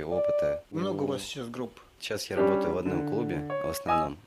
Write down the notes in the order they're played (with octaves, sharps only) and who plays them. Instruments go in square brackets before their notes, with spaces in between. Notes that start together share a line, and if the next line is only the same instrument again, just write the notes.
[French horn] D5
G2
[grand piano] G3 C#4 D4 G4
D3
C#5
D#5 G#5 D#6 E6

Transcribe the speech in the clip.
опыта. Много у вас сейчас групп? Сейчас я работаю в одном клубе в основном.